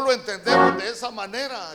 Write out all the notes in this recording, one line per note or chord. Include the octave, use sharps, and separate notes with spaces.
F#2 F3 A#3 C#4 F#4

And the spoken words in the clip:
lo entendemos de esa manera.